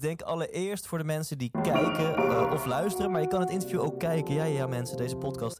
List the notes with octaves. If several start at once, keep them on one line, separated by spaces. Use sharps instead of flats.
G1 C#2
G#1 D#4 C#6 F6 D7 F7
C2 C3 F5 A#5 C#6 D7
F#4
C3 G3 A#3
D#3 F3 C4 F4 G4 A4
C3 F3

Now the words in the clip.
denk allereerst voor de mensen die kijken eh, of luisteren, maar je kan het interview ook kijken. Ja, ja, mensen, deze podcast